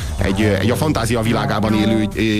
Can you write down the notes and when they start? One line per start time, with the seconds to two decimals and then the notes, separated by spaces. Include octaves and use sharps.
0.19 G2
1.26 C#3
1.65 G3